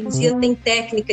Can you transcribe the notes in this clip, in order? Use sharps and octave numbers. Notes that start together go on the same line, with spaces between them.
C4
C3
D#3
B3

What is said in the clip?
em dia tem técnica